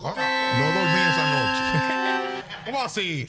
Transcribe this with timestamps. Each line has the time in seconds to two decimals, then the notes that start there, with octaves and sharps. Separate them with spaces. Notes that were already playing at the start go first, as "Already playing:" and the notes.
0.17 C4 A5 C#6 G6 B6
0.83 F6 G#6
1.95 F#4 G4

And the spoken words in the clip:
Ahora, no dormí esa noche. ¿Cómo así?